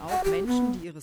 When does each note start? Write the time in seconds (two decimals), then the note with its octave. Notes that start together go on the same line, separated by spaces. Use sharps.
0.09 F#5
0.24 G4
0.47 B3